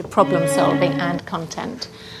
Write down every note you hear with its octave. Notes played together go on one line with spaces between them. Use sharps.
D3 C#4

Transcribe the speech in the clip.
of problem solving, and content.